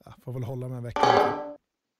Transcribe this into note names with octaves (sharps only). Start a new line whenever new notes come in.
D4
C#4
G3
D3